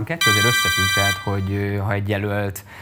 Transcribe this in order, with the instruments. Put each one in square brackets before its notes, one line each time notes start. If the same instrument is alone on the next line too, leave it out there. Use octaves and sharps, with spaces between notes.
[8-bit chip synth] D6 G6 B6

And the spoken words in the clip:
A kettő azért összefügg, tehát hogy ha egy jelölt